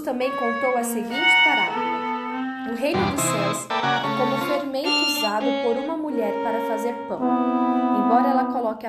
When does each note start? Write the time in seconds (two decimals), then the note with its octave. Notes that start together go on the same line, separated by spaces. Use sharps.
0.24 C#5
0.80 A#3
1.11 F#5 A#5
1.70 B3 A4
2.32 C4
2.94 E2 G2 B2 G3 D5 C6
3.18 C3 E3 D#4 E4 C5
3.70 A#3 A4 B4 D5 E5 G5
3.83 C#3 A#3 F#4 D5 F#5 G#5
4.03 C#3 A3 C#4
4.41 C4 F4 C#5
4.83 D4 F6
5.40 C#4
6.09 C#4 A#4
7.20 B3 C4 E4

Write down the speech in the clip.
também contou a seguinte parábola: O reino dos céus é como fermento usado por uma mulher para fazer pão. Embora ela coloque